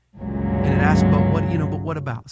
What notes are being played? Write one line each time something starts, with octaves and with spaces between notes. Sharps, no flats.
G1 C#2 A#2 F#3